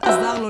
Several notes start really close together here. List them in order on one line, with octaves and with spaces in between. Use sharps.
G4 F#4 E5